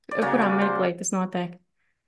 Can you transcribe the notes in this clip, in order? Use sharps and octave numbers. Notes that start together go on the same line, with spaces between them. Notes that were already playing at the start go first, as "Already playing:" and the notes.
D5
C#3 F#3 A#3 C#5
D5
C5